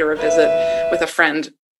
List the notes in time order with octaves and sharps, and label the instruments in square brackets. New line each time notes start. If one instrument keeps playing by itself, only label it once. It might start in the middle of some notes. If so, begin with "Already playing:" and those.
[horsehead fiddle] B4 E5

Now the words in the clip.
or a visit with a friend,